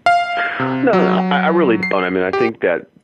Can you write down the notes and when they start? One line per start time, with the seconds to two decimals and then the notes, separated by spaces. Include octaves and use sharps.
0.06 F5
0.60 C3
0.93 F#3
1.83 C7
2.33 G4